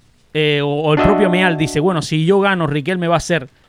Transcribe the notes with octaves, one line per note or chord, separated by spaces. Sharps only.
D4 F#4 D#5 E5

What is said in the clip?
eh, o, o el propio Meal dice, bueno, si yo gano, Riquelme va a ser